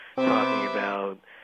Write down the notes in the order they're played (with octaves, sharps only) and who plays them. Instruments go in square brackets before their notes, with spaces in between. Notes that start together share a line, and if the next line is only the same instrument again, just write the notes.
[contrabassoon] C3 [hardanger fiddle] B3 D6 [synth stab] C4 [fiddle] C5 E5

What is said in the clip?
talking about